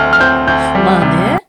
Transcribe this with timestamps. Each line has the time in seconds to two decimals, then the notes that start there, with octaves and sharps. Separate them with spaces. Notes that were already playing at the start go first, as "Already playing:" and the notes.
Already playing: D2 C4 F6
0.13 F6
0.20 C4 G6
0.47 D2 G6
0.75 G3
1.02 C3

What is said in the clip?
まあね。